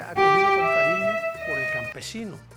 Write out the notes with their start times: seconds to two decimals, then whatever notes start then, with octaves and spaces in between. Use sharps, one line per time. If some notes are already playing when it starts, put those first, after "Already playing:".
0.17 G4
0.61 E5
1.39 D#5